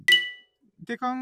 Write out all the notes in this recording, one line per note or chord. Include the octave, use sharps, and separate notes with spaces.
B6 F#7